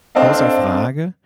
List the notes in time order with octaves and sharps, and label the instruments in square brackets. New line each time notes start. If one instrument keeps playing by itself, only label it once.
[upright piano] C4 D4 A4 D#5 F5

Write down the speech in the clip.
außer Frage.